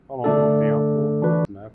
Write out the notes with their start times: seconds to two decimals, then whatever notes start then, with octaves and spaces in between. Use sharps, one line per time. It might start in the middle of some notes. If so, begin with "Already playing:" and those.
0.24 D3 A3 D4 A4
1.22 E3 D4 F#4 B4